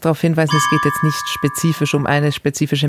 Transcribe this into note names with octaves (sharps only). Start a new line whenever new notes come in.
B5 C6 D6 G#6 A6 C#7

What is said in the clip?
darauf hinweisen, es geht jetzt nicht spezifisch um eine spezifische